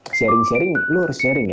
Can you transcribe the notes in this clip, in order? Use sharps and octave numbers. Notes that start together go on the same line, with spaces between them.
C7
D6
D7
F#6
C#7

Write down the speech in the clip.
sharing-sharing, lu harus sharing